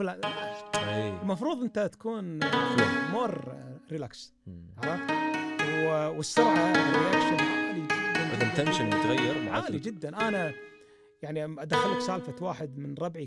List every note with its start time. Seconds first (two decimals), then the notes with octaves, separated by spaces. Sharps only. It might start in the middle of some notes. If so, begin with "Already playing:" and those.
0.23 G#3
0.73 G#3
2.41 C#4
2.52 B3
2.78 C#4
4.83 C#4
5.08 D#4
5.34 F#4
5.59 G#4
6.36 D#4
6.56 D#4
6.74 C#4
6.94 B3
7.13 D#4
7.38 G#4
7.90 G#4
8.15 F#4
8.40 F#4
8.66 D#4
8.91 D#4
9.18 F#4
10.20 G#4
11.73 B3